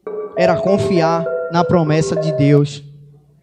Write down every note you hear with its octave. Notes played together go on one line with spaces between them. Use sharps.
G#4
E5
G4
E5
B4
B4
G4
D#5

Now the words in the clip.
era confiar na promessa de Deus.